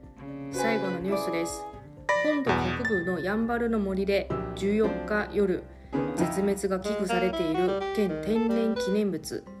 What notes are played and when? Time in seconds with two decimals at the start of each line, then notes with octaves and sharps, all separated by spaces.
0.17 C#3
0.55 F#4 B4 C5 G#5
1.08 E4 G#4 B4 D5
2.09 D5 B5 A#6
2.47 E2 B2
2.85 A6
4.30 A#1 F#3 G4 E6
4.84 F3 F#3 C4 D4 C5 D5
5.93 D3 D#3 B3 C#4 G#4
6.18 F2 D#4 E4 G5 E6
6.85 G#3
7.10 A#3
7.33 E4
7.54 F#4
7.68 G3
7.80 G4
8.09 D#3
8.35 A4
8.49 G3
8.76 B4